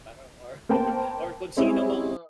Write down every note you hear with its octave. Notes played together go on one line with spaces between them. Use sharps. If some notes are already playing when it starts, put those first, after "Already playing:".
A#3 B3 B4 C5 G5 A5
G#3 C4 C#4 E4 G4 G#4